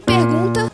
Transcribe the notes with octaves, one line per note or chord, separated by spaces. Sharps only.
A#2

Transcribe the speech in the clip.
pergunta